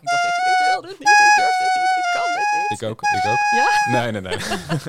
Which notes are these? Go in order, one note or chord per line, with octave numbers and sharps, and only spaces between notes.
F5
F#5
G#5
F#5
F5
G#5
G#5
F#5
G#5